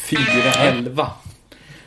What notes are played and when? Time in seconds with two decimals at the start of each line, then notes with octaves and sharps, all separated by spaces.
0.16 A3
0.29 G2 D#5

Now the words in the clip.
4-11.